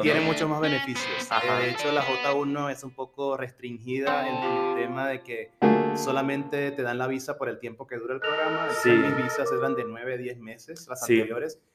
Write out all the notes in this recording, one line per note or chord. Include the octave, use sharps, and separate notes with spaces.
A3 D4
C#4
B3 C5
F4
A4 D5
B3
D3 C4 F#5 A5
F4 G4
D3 F#3 A3 A#3 G#4
A4 A#4 D#5 F#6 F7
A6
A#4 D6